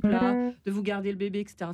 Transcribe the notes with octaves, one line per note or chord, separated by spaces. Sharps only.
G#3
A#3
B3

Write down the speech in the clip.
plats, de vous garder le bébé, etc.